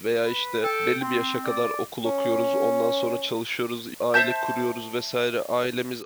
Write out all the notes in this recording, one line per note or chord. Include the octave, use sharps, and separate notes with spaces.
B4
A4 G5
C4 C6
D5
C#4
C5 E5 A5 G6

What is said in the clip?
veya işte belli bir yaşa kadar okul okuyoruz, ondan sonra çalışıyoruz, aile kuruyoruz vesaire. Ailemiz